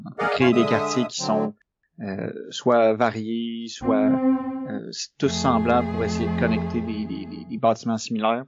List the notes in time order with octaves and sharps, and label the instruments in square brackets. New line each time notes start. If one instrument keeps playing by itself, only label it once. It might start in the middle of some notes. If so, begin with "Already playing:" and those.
[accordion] G#4 A#4 D5 D#5 F5 F#5
F#2 C3 F4 C#5 G#5
D3 G#3 E5 D#6
D3 F#3 C4
[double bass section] C4
[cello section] F2 F3 A3 G#4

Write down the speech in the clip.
Dans le fond, créer des quartiers qui sont soit variés, soit euh, tous semblables pour essayer de connecter des, des- des- bâtiments similaires.